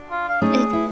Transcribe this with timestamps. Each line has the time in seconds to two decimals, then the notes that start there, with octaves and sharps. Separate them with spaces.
0.11 F4
0.29 F5
0.42 A3 C#4 D#4 G#4
0.73 E4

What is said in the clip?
哎、欸，